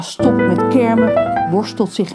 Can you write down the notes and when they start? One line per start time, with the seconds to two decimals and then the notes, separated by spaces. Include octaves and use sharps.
0.19 A2 G3 B3 D5
0.39 B4
0.58 A4
0.97 B4
1.07 D5
1.16 E5
1.26 F5
1.36 G5